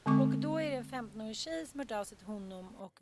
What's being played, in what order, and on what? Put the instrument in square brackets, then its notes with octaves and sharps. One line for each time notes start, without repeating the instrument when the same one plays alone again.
[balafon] D3 G#3 C4 C#6 D6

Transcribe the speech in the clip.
Och då är det en 15-årig tjej som har hört av sig till honom och